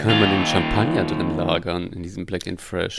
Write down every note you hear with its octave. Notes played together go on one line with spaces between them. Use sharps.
D#2 F4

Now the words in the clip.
da kann man den Champagner drin lagern, in diesem Black and Fresh.